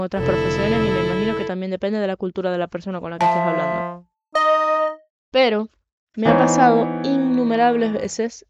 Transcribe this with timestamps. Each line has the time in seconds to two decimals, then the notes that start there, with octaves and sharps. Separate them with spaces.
0.17 F1 D3 E4 A4
3.21 F3 E5 A5
4.35 D#4 D#5 D#6
6.25 E3 B3 D#4 C5 C#5